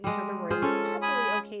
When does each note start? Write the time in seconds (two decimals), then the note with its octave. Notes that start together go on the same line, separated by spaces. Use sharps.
0.04 G3 G#3
0.50 F4 G#4 C5
0.62 C#4 A4
1.02 G#5 B5 D#6